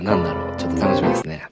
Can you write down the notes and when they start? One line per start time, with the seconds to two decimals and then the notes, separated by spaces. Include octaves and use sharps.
0.09 F1 G#3 D5 B5
0.59 E2 C4
0.82 C2 D3 A#3 G4 C5 C#5
1.02 B2 A3 A#3 F4 G4 B4 C5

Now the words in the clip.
なんだろう。ちょっと楽しみですね。